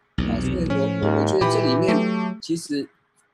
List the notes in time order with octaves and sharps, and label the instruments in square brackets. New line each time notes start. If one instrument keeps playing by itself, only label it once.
[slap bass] B1 E2
[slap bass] A2 F3 [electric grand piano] C#4
[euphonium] D#2 [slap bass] G#2
[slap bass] A#2 [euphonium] E3 [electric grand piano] G4 B5
[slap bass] F#3 [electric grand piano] A3 G4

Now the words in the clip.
哦，所以我我我觉得这里面其实